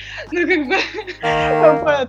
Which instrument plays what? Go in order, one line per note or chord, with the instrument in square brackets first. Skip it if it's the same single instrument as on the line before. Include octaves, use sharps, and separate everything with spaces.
[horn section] D#3 [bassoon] A#3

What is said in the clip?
Ну, как бы...